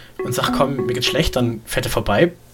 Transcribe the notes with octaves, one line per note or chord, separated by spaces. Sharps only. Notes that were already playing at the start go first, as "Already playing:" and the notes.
F#4
B3
F#4
F#4
B3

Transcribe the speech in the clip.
und sag, komm, mir geht's schlecht, dann fährt er vorbei